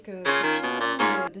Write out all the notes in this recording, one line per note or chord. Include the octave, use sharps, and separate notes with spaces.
C#3 A#3 C#4 F4
D#3
B2
A#2
G#2 A#3 C#4 F4 G#4